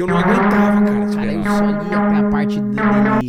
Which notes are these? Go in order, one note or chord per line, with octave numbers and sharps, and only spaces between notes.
F3
F#3
G#3
G3
G#3
G#3
G#3
G#3
A3
G#3
A3